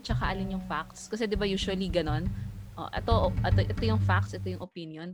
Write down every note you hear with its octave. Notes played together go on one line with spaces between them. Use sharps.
B2
G3
F#3
E3
F#3
D3
B2
G2
F#2
F#2
G2
A2
G2
G2